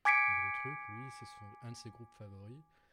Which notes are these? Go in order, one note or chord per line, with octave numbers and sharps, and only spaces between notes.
G#5 D6 G#6 B6 C#7 D7